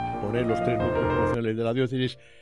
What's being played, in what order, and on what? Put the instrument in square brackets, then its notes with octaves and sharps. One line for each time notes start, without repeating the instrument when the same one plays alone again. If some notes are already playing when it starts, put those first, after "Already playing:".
Already playing: [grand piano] A#1 G5
A#2
F3 D#5
F5
F3 D#5
F1 C5
A#4
F1
C5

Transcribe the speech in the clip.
poner los tres núcleos promocionales de la diócesis